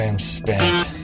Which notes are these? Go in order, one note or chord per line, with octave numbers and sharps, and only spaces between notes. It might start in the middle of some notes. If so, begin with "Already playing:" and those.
F3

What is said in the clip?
am spent.